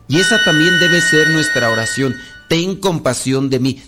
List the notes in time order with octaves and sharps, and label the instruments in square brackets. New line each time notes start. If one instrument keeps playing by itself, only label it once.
[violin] F#6 A#6